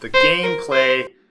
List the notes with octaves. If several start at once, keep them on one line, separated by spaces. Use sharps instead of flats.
C5
A#4
C5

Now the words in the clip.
The gameplay